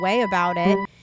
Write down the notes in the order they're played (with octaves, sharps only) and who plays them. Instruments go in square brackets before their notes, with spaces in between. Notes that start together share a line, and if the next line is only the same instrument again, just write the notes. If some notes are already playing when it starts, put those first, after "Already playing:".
Already playing: [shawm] B5
[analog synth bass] G3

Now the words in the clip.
way about it,